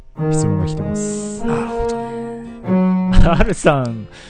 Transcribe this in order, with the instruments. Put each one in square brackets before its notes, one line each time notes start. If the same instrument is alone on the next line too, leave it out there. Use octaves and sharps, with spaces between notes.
[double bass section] D#3
G#3
A#3
F#3